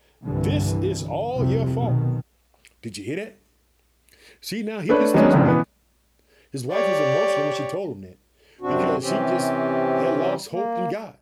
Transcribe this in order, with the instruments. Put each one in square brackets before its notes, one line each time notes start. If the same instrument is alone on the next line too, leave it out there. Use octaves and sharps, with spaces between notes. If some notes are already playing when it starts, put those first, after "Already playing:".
[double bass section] C2 G2 D3 E3
C2 F2 C3
B1 B2 D#3
[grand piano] A3 D4 B4 C#5
D#3 F#3 G#3 B3 C#4 D4
F#1 F2 A2 C#3 D4
B2 E3 B3
[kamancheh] G4 C#5 [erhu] D5
[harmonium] F#2 C3 C4 D4 F#4
C3 E3 C4 C#4 G4
A#3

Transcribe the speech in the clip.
This is all your fault. Did you hear that? See, now he listened to his wife. His wife was emotional when she told him that because she just had lost hope in God.